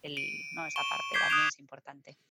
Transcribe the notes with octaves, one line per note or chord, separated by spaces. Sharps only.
D7 D#7
C#6 D7 E7 G7
D6 G6 G#6 B6 C7 G7
D#6 F#6 G#6 D7 E7 F7